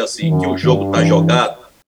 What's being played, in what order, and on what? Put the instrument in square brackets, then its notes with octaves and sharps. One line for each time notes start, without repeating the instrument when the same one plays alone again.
[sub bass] E3
[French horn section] F#2 [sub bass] D#3
[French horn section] G2 [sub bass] D#3
[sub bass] E3